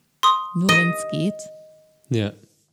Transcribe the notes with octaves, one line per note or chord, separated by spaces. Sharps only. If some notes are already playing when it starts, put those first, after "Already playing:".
C6 D#6
D#5